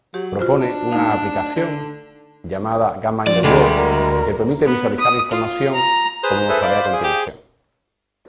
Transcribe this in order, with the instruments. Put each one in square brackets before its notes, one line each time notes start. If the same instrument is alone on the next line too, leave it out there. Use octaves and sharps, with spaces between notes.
[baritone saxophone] F#3 [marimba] G4
[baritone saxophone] B2 [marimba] F4 F#4 C5
[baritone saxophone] D4
[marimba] A3 D#4 F5
[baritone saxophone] D3
[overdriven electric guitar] A#2 D5 [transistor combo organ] F3
[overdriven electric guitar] D2 [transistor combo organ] D3 A4 [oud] G3 G#3
[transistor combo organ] A#4
[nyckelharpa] B3
D#6
F4
A#5
[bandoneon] G#4 B4 [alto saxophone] C5
[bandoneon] G#4 A4 B4 [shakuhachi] E5
[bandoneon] D5 B5 D6 [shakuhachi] F5
[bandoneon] G#4
[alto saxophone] G4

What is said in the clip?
propone una aplicación llamada Gamma the World que permite visualizar la información como mostraré a continuación.